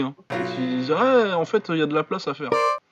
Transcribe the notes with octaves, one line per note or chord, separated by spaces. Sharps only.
B1 F#3 F4
A#4 C5 D5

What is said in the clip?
Hein. Ils se disent ouais, en fait il y a de la place à faire.